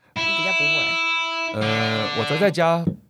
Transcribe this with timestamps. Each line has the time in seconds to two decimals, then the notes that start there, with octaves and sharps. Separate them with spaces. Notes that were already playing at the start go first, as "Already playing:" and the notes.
0.16 E4
1.62 D3